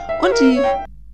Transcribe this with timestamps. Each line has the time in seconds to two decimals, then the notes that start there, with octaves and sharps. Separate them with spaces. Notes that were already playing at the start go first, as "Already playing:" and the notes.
Already playing: F5 G5
0.09 E5
0.23 C#5
0.32 A#4
0.55 C#5
0.64 G5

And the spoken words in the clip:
und die,